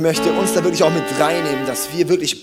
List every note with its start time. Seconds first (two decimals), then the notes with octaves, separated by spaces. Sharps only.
0.14 A3 C#4
0.79 D4 G4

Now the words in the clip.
möchte uns da wirklich auch mit reinnehmen, dass wir wirklich